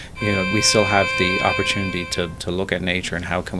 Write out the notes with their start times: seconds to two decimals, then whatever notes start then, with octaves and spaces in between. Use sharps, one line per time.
0.19 C5 D7